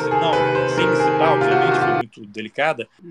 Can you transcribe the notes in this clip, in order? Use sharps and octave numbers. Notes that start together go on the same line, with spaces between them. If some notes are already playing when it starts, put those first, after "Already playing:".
Already playing: C3 D#3 A4 A#4 C5
G#4
C3 B4
C5
D#3 A#4
G#4
C3 G4
F4
F#4
D#3 F#4
F4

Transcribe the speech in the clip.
assim: não, sem me citar, obviamente, foi muito delicada,